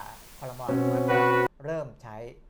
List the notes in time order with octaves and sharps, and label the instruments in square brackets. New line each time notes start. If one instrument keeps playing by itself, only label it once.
[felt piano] B2 C4 C#4
[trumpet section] F#4 B4